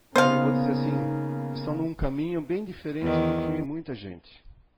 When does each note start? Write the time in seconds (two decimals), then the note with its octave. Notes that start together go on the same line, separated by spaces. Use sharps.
0.16 C#3 A#3 B3 D#4 C5 F5
3.01 E2 D#3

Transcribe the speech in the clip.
vou, vou dizer assim, estão num caminho bem diferente do que muita gente.